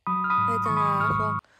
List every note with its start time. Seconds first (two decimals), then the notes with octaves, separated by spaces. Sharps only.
0.07 F#3 B5 D#6
0.24 F6
0.30 B5 D#6
0.38 G#2
0.65 D#3 C#6
0.77 B5 D#6
1.00 G#2 C#6 F6